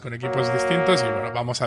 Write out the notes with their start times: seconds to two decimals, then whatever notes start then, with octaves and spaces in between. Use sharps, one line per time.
0.23 F#3 A#3